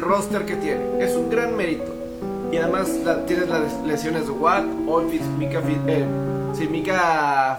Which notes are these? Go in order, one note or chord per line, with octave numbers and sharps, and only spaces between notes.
G#3
G#3
G4
B3
B3
E3
B3
B3
C#5
C#5
G3
B3
C#4
E4
C#4
E4
A#3
C#4
A#3
A#3
G4
E4
E4
E4
C#3
C#4
C#3
C#4
G3
G3
G#4
D#4